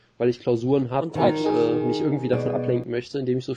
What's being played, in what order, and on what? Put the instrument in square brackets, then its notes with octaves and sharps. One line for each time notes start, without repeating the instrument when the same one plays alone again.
[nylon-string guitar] D#3
[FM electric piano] G#4
[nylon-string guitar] B2 D5